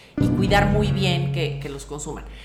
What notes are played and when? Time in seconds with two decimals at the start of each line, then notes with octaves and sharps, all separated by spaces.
0.18 A#2 D4
0.46 F1 C#2 G2 A#2
0.84 C#3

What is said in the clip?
y cuidar muy bien que, que los consuman.